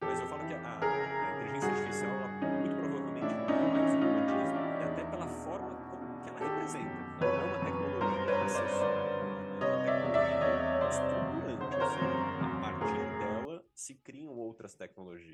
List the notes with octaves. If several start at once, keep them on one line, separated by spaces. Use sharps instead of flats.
F2 G4 A4
E3
C#3 G#4 A#4
C#3
G2 F#4 G#4
G2
E3 C#4 D#4
E3
A2 D4 E4
C#4 D#4
E3
C#4 D#4
A2 D#4 F4
F4 G4
E3
D4 E4
E2
B2
B2
B2
D#3 G4 A4
F#2
F#2 B4 C#5
F#2
G2 A#4 C5
B4 C#5
G2
C5 D5
D3 C5 D5
G2
C3 C#5 D#5
D5 E5
E2
D5 E5
E2 C#5 D#5
C#5
C3 C5 D5
F#2
D3 C5
C#5
A#4 C5
F#2
F#2
A2 G#4 A#4
A2